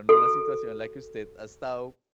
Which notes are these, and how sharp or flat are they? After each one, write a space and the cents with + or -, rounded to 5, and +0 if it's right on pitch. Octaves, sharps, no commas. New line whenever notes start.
F#4 +0 A4 +0